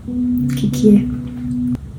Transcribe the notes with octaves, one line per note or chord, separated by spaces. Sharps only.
B3
C#3
B3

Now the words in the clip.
o que, que é?